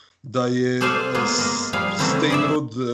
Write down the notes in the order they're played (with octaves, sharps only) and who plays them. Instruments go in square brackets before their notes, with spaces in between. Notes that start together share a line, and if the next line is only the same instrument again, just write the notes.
[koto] G#4 A4 C5 D5 F5 G#5
G#3 A#3 B3 F4 G#4
G#3 A#3
F3 G3 G#4 F5
C#3 E3 F#3 A3 C4 E4
G#4 D5 E5